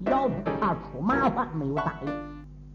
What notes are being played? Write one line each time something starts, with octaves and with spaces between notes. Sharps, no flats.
C4 D4 D#4 F#4 E5
G3 C#4 D#4 G#4 A4 D5
C#2 C3 E4 F#4 A#4
E5 F#5 A5 B5 C#6 F#6
D4 F4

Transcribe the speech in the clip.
姚通怕出麻烦，没有答应。